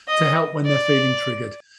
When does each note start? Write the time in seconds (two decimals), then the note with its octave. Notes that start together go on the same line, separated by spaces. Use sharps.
0.08 D#5
0.65 D5